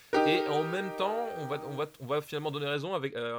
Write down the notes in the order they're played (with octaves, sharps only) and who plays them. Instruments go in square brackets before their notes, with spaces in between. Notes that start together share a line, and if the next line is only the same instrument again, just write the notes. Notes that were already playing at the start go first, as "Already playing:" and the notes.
[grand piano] D#4 G4 A#4